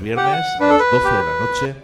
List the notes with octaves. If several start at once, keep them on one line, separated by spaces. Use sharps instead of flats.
G4 F#5
G5
F#5
D4 B4
A4
B4
G4